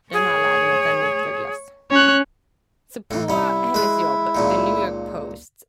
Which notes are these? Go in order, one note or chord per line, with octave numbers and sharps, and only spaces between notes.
G#4 C#5
C#4 C#5 F#6
A2 E3
C2 C#4 E4
G#3 B4
C#2 A#2 D#3